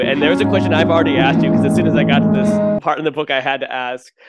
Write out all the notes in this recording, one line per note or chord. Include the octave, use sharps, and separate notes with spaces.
F#3
C#4
G#2
G#2
F#3
C#4
E3
G#3
A2
A2
E3
G#3
G#3
D#4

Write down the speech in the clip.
and there's a question I've already asked you because as soon as I got to this part in the book, I had to ask,